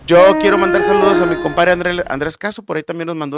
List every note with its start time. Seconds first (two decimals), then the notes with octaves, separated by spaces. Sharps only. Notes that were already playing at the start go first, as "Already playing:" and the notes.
0.18 D#4
0.49 F4
0.79 G#4
1.02 D#4
1.09 F4